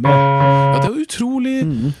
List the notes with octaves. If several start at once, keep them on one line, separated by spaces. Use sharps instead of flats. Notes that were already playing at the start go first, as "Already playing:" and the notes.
C#3
C#3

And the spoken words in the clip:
med. Ja, det er jo utrolig, Mm.